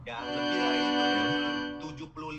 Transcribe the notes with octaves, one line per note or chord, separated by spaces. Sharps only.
B3 D4 F#4 D5 F#6 G6